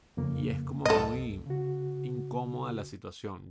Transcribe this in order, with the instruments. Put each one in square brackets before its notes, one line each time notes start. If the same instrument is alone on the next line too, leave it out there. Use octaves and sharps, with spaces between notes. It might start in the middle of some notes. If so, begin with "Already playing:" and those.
[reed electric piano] F2 C#3 A#3
[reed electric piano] C2 F#2 [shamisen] A4 D#5
[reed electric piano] C#3 F#4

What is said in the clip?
y es como muy incómoda la situación.